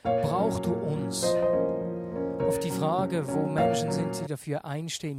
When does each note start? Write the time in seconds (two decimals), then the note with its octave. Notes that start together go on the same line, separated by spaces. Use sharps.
0.05 A#2 C#5 F5
0.35 F#3 C#4
0.64 A#2
0.94 F#3 C#4
1.22 F3 C5 D#5
1.42 C5 D#5
1.53 A#3 C#4
1.81 F3
2.11 A#3 C#4
2.40 C#3 A#4 C#5
2.70 F#3 C#4
2.98 C#3
3.28 F#3 C#4
3.58 A#2 C#5 F5
3.87 F#3 C#4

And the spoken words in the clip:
brauch du uns auf die Frage, wo Menschen sind, die dafür einstehen.